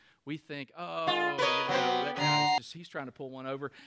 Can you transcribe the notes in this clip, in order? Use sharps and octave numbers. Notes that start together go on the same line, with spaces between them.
G#3 F4
A#4 B4 C#5 D#5
F#3 B3 G4 C5
F#2 D3 A#5 C7